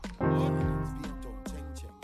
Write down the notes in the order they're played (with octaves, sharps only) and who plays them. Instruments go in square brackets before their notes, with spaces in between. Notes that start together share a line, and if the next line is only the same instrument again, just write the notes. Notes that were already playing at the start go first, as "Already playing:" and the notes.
[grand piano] F2 C3 D#3 C4